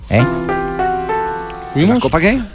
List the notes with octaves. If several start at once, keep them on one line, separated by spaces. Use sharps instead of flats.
C3 E3 F4
G4
F#4
A4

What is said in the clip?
¿eh? ¿La Copa qué?